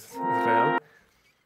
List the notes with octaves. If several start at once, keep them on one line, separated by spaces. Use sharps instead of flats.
A3 C4 F4 A#4 A#5